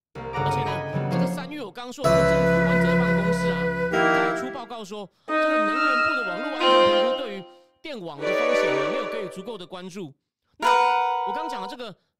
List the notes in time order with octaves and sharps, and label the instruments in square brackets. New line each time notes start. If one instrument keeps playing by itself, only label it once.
[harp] C2 A#3
G1 C#3 F#5 A#5 D6
C#7 D#7
D#5 G5 G#5 B5
C#3 F#3 G3 B3
F3 A#3 C#4 D4 C5 C#5
[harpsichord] C#2 E5 [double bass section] F3 [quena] B4
[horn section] D#3 A#3 G4 [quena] E4
[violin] D#4 [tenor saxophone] D#5
[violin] E6 F6
D#4 F5
[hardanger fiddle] C4 [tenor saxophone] F4
[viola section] D#4 G4 A4 B4 C#5 D5
[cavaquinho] A#4 B4 F#5